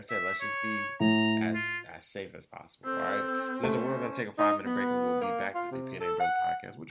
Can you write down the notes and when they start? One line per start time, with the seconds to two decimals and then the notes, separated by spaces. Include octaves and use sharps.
0.10 E5
0.41 C#5
1.00 A2 A#5
1.54 F4
2.84 C4 A4 E6 G6
3.64 A3 C#4 C5
4.38 D#4
4.65 B3
5.21 A#3
5.55 F4
5.70 C3
6.00 A4
6.19 F#5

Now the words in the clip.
said, let's just be as as safe as possible. All right. Listen, we're gonna take a five minute break and we'll be back to the PNA Brother Podcast with